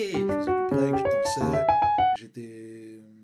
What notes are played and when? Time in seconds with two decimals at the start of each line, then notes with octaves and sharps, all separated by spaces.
0.14 G3
0.29 D4
0.47 F#4
0.71 C#3
0.93 G4
1.05 C#5
1.25 A5
1.41 D#2
1.53 E5
1.69 G#5
1.82 G#5
1.98 F#5